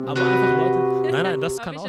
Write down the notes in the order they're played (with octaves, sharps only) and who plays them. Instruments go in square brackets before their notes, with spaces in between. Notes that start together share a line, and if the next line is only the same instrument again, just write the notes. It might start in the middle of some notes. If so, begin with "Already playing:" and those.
Already playing: [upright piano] C3
[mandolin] F#4 B4 D#5